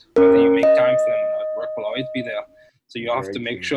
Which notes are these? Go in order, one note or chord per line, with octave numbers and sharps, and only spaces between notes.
C#4 A#4
D#5